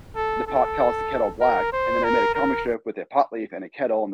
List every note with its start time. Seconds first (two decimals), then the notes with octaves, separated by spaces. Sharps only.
0.16 A4
0.47 A4
1.41 A#4
1.73 C5
2.04 A#4
2.35 A#4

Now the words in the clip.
the pot calls the kettle black. And then I made a comic strip with a pot leaf and a kettle, and